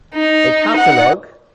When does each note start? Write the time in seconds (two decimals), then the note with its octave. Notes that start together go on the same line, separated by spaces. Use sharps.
0.14 D#4
0.76 F#5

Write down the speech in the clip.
A catalog